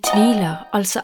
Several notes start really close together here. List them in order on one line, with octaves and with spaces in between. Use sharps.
F#5 D#5 A5 A#5 G5